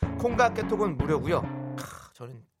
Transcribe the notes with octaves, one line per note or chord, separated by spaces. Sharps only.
E2 A2 B3 C#4
F1 C#2 F#2 E3
F1 F#3 G#3 C#4
E2 C#3 F#3 A#3
F2 A#2 D#3 G3
C3 D4